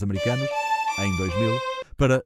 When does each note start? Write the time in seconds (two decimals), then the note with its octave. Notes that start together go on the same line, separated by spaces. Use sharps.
0.16 D5
0.53 A5
0.90 D6
1.31 C5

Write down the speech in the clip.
americanos, em 2000, para